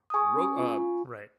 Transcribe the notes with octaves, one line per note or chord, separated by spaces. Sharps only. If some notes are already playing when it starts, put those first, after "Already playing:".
D#6
G#4 G#5 C#6
C#4
F4
F4